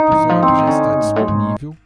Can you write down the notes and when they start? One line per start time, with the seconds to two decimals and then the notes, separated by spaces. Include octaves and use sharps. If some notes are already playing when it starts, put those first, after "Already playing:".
Already playing: D#4
0.12 E3
0.29 F3
0.43 C4
0.48 E3
0.58 D#3
0.67 D3 C#4
1.03 G#2
1.16 A2
1.28 G#2